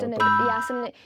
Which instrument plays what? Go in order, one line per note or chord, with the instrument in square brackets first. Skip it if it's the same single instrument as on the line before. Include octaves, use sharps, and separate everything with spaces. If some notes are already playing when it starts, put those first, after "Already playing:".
[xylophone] B5 E6 G6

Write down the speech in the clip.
to ne, tam... já, jsem ne,